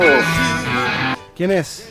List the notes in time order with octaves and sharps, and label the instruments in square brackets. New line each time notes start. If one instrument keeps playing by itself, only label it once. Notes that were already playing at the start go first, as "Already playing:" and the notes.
[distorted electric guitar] G#3 [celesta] F#6 C#7
[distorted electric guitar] E3
B2
D#2 G#3
C3 F3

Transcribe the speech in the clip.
de decirle. ¿Quién es?